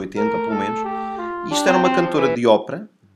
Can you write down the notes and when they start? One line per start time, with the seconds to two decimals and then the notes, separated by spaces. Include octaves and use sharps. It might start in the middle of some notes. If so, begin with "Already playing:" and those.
0.17 A3 A#4
0.51 A4
0.84 G4
1.18 F4
1.51 D4 G4
1.67 C4
1.84 C4
2.02 F3
2.18 E3